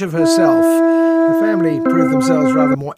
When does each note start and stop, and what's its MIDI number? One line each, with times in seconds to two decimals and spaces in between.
0.16 2.06 64
1.86 2.74 60